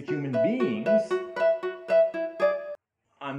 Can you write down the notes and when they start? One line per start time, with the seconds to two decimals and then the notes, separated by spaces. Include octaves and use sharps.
0.08 F#4
0.33 B4 E5
0.60 F#4
0.86 B4 E5
1.11 F#4
1.36 B4 E5
1.63 F#4
1.88 B4 E5
2.14 E4
2.40 G#4 D5